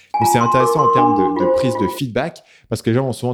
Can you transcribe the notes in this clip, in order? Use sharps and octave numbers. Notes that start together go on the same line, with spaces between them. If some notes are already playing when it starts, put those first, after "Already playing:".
G#5
F4 A#5
C6
A#4 D6
C6
D4
F4 C5
F4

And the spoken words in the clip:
Donc c'est intéressant en termes de, prise de feedback parce que les gens vont souvent